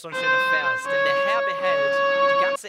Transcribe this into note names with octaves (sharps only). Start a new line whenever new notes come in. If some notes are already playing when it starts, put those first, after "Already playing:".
C5
C#5
C#5